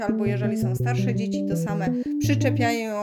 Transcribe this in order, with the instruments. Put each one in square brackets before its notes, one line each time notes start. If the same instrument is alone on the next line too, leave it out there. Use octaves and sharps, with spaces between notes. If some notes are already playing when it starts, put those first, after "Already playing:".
[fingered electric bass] A3
B2
A3
B2
B2
G3
G3
D4
E3
E3
B3
D4
A2
D4
D4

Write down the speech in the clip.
albo jeżeli są starsze dzieci, to same przyczepiają